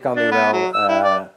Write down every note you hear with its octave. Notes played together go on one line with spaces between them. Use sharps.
D4
B3
F#3
E6
E4
D5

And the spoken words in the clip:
kan nu wel